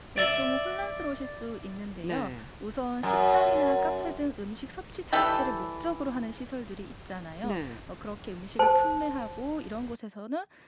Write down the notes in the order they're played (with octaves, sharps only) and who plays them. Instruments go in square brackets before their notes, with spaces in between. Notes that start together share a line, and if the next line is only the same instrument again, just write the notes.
[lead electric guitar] D5 E5
[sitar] F#2
[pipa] E3 G3 A4 G5
[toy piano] C5 A5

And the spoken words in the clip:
네, 좀 혼란스러우실 수 있는데요. 네. 우선 식당이나 카페 등 음식 섭취 자체를 목적으로 하는 시설들이 있잖아요. 네. 뭐 그렇게 음식을 판매하고 이런 곳에서는